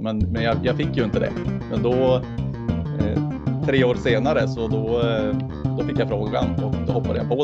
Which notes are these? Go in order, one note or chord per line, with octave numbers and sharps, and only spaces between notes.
F2
D3 E3
F2 D3
D3 E3
C2 E3
A#2 F3
C2 A3
A#2 G3
F3
C2 G3
A#2
C2 G3
A#2 F3
C2
A#2
C2
A#2
E2 A#3
D3
E2 D4
D3 D4
D2 C4
C3 A#3
D2 D3
C3 F3
D2 G3
C3 A3
D2 A#3
C3
D2
C3
D2
C3
D2 C4
C3
D2
C3
C2 D4
C3
C2
C3
E2 C4
C3
E2 A#3
C3
E2 A3
D3